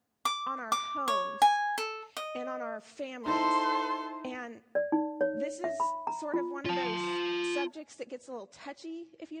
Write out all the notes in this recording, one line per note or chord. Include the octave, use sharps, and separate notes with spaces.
D6
D6
C#5
G#5
A4
D#5
D#4 E4 A4 C5 A5 C6
D5
D#4
C#5
E5
B5
A#5
F4
F4 A5